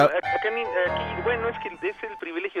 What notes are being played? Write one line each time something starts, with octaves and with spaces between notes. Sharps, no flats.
F#5 G5 A6 C7 C#7
B4 A5
D#1 C#5 D#5 A#5 C7
A5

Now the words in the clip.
acá aquí, bueno, es que es el privilegio